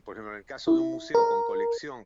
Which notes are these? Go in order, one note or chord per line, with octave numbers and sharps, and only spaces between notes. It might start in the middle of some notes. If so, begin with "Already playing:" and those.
E4
A#4